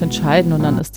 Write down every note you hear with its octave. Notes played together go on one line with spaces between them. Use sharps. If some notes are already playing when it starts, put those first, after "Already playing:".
Already playing: B2 G#3 B3 E4
A#2 F#3 A#3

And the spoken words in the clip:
entscheiden und dann ist